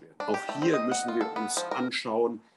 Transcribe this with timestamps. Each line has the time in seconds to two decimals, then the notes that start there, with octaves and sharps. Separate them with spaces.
0.20 D4
0.34 G4
0.49 A3
0.62 C4
0.73 D#5
0.92 F#5
1.08 F4
1.21 A4
1.36 B3
1.57 F3
1.71 A#4